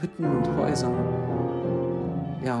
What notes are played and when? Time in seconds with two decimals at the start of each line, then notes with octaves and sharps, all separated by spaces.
0.22 D2 C#3 E3 F4
0.58 F#1 E2 B2 F#4
0.93 F#1 E2 B2 G4
1.28 F2 C3 F3 A#3 C#4 G#4
1.63 F2 C3 F3 A#3 C#4 C5
1.98 F#1 E2 C#3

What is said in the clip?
Hütten und Häusern, ja